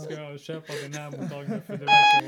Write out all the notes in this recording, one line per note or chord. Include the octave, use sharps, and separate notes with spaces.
G#5